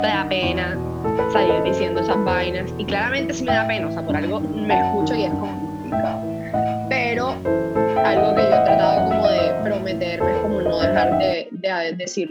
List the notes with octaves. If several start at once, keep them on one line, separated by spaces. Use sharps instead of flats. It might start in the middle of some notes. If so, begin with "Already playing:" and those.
Already playing: G2 D#5 F#5
D#3
E2
B2
A2 A4
B4
E3 A4 C5
B4 D#5
F#2 A4 C5
A4
E3 A4
B4
E2 A4 C5
B2
F#2
E3
A2 E5 G5
E3
G2
D#3
F#2 F#5 A5
D#3
G2
D#3
A2 E5 G5
E3
A2 D#5 F#5
E3
F#2
E3 A4 C5
A2 A4 C5
E5 G5
E3
D#5 F#5
A2 C5 E5
D#5 F#5
E3 E5 G5
D#5 F#5
F#2 F#5
E5
E3 D#5
C5 E5
A2
E3
E2 A4 C5
B4
D#3 A4 C5
B4 D#5
G2 C5 E5
D#5 F#5
D#3 E5 G5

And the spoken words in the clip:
te da pena salir diciendo esas vainas y claramente sí me da pena, o sea, por algo me escucho y es como complicado. Pero algo que yo he tratado como de prometerme es como no dejar de, de, decir